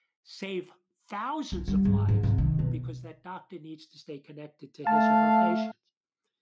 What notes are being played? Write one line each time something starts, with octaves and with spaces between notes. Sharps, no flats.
F3
G3
G#2
G#2
C3
D#3
B2
A3 F5 A5